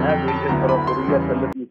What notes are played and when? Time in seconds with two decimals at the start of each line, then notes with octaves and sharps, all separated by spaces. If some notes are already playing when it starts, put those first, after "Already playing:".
Already playing: F2 D3 F#3
0.09 G5
0.28 A5
0.48 D2 D3 F#3 B3 E4 A#5
0.69 B5
0.87 C6
1.07 E2 C#3 E3 G3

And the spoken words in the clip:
هذه الإمبراطوريات التي